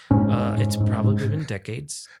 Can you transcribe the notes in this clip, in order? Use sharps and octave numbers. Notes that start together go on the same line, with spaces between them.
G#2 C#4
G#2
G#2
G#2
G#2